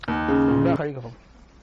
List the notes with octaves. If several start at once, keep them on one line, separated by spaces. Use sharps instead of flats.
D#2
C#3
A#2